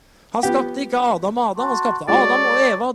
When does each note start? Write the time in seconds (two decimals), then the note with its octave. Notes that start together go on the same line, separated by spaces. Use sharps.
0.43 F3 B3 G4
1.58 F#4 A5 C6
2.08 G#3 F#4 A4 C#5 D5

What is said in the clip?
Han skapte ikke Adam og Adam, han skapte Adam og Eva.